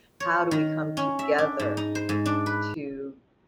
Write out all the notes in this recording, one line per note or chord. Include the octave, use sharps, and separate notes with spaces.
C#5
D#3
C#4
E5
D4
G#2
D#4
C5
G#2
D4
B4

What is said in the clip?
How do we come together to